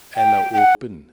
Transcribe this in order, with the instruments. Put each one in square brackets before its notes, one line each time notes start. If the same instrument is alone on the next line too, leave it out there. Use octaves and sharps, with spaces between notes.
[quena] G5
G5
F#5